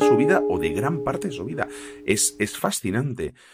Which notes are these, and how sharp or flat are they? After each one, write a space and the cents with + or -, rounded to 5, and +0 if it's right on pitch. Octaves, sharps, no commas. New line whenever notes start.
D4 +0 G#4 +0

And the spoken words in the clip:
su vida o de gran parte de su vida. Es, es fascinante.